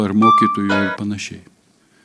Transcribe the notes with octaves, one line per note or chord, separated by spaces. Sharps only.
D6
C#4 D#4 A#4 B4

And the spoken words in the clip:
ar mokytojų ir panašiai.